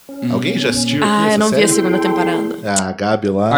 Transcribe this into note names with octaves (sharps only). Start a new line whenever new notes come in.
C#4
E2 A4 G5 C6